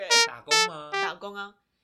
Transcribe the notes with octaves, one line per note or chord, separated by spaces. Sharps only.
A#4
A4
G4